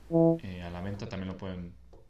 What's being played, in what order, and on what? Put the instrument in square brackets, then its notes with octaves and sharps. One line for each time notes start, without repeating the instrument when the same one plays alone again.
[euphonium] E3